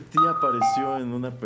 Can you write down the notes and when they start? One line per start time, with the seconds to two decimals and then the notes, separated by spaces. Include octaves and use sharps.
0.17 D#6
0.61 G5